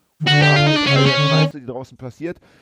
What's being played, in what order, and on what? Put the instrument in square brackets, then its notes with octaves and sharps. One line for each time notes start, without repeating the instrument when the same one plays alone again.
[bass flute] D#3
[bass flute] D3 [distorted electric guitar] F#4
[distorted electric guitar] G4
F4
D#4
D4
[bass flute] C#3 [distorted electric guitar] C#4
[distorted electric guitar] C4
C#4
[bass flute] D3
D#3